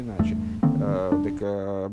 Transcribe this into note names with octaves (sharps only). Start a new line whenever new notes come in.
A1 E2 G2 A3
D3 D#3 A#3 C4
F1 D4